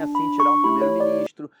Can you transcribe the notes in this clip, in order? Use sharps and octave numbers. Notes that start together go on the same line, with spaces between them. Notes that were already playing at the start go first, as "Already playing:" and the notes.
Already playing: D4
B5
C#6
A3 E4 G4 B5
C#5
D5